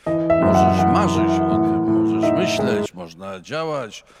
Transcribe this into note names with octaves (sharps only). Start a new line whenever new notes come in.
E3 D#5
E5
F#2
F#5
E3 F#5
E3
A2
A2
D#4 E5
G#3